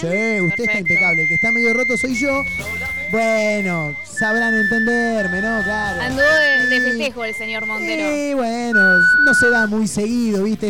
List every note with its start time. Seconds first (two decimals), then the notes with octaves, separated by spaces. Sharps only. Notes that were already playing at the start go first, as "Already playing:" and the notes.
0.12 C7
0.64 C7
0.86 C7
0.97 C#7
1.14 C7
2.15 C#7
2.65 C7
4.17 A6
5.18 A6
6.20 A6
7.20 C7
8.73 F#6